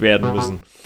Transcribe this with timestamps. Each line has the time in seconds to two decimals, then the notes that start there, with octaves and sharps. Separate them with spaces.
0.23 B2
0.38 B2